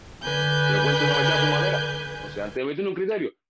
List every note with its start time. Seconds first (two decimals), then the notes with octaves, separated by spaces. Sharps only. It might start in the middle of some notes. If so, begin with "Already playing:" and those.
0.23 D3 B4 G#5 G6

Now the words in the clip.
te cuenta una verdad a su manera. O sea, antes de meter un criterio,